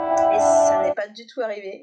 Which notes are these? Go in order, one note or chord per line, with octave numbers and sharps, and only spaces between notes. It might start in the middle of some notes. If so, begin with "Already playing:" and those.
Already playing: E4 D5 F#5 G5
G5
F#5
D4 E5
D5